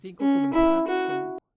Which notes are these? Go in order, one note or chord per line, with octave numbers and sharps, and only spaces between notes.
C#4
E4
F#4